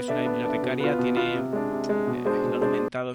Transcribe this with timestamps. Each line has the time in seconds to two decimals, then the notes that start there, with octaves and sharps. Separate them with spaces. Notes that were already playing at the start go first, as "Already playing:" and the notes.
Already playing: B3
0.08 D4 A4 E5
0.26 B3
0.44 D4 A4 E5
0.63 B2
0.80 B3 F4
0.99 B2
1.17 B3 F4
1.34 C3
1.53 G#3 D4
1.71 C3
1.89 G#3 D4
2.07 B2
2.25 G#3 D4 G#4 C5
2.43 B2
2.61 G#3 D4 G#4 C5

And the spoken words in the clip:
es una bibliotecaria tiene, eh, le han aumentado